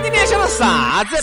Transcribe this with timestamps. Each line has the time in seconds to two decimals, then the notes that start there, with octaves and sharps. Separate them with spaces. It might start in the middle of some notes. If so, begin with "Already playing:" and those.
Already playing: C3 A#3 A#4 D5
0.16 C2 A4 C5
0.63 A#3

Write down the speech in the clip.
你联想到啥子？